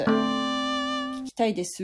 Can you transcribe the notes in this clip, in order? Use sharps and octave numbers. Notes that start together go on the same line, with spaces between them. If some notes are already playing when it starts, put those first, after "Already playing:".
A3 C4 D5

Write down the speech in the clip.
聞きたいです。